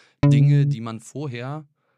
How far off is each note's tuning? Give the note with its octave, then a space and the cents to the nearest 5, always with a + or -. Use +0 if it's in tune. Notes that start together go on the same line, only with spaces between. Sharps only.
D3 -45